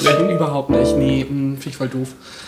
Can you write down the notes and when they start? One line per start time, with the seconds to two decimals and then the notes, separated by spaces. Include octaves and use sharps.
0.06 A4 A#4 D5 D#5 D#6
0.69 D2 E4 B4 D5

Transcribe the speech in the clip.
sprechen. Überhaupt nicht. Nee, mh, finde ich voll doof.